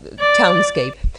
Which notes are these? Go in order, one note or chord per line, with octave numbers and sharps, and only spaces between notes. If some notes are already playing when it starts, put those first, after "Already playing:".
D5